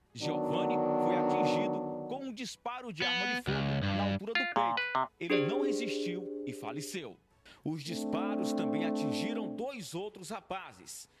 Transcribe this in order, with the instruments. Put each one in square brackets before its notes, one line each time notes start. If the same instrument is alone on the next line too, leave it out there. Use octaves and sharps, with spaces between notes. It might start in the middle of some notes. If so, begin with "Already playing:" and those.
[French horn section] D3 D#3 F#3 B3 D4
[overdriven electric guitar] B3
C#2
G2
[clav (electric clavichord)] F4
A#2
B4
C3
[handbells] D4 G4 G#4 C5 D5
[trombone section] A3 C4 D4